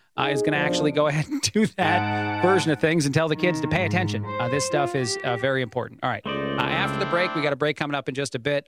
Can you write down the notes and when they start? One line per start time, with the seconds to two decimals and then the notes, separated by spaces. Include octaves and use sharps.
0.18 D#4 G#4
0.52 E2 B2 D#3 F3 D4
1.81 G#2 F#5 A5 D7
3.35 D#3
3.77 G#2
4.26 C5
4.71 F4
5.00 G4
6.26 C#2 A3 D#4 C5 D5
6.64 C4 D4 E4